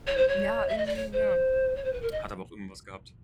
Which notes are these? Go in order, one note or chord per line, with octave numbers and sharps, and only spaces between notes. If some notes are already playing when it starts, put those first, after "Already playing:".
C#5
C5
C#5
E5
D#5
D5
C#5
C5
C#5
C5
B4
A#4
D#5